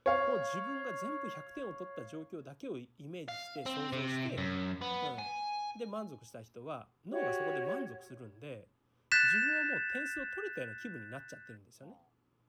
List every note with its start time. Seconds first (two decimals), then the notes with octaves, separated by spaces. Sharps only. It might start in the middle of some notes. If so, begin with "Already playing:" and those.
0.06 C#5 F5
3.29 F5
3.66 C4
3.92 C3
4.38 F#2
4.81 B3
5.18 G#5
7.11 F#4 G4 C#5
9.12 F#6 G6 A6 B6 E7